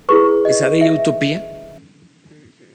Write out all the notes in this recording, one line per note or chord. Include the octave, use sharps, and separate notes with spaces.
E4 G#4 B4 C#6
D#5
E5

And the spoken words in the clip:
esa bella utopía